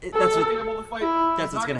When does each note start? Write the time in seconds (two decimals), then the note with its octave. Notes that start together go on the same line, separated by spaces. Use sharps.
0.14 A4
1.01 E4